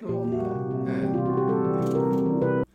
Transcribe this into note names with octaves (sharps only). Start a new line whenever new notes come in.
A#2 G4
A#3
F#4
G3
C3
C3
G3
E3 G4
F4
C3
F#4
C3 G4
G3 A4
E3
C3
C3 A#4
G3
E3
C3 B4